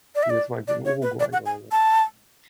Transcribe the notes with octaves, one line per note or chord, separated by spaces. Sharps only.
D5
E5
D5
D5
C#5
B4
D5
F#5
G#5
A5